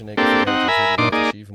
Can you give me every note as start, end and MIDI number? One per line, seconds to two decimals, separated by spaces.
0.17 0.44 58
0.17 0.44 60
0.17 0.44 62
0.17 0.44 67
0.17 0.44 69
0.47 0.68 60
0.47 0.68 63
0.47 0.68 78
0.68 0.95 70
0.68 0.95 76
0.68 0.95 80
0.68 0.95 83
0.98 1.09 46
0.98 1.09 62
0.98 1.09 63
0.98 1.09 84
0.98 1.09 86
1.12 1.30 58
1.12 1.30 63
1.12 1.30 68
1.12 1.30 74